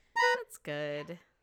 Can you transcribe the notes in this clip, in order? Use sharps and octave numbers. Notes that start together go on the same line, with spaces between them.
B4 A#5 B5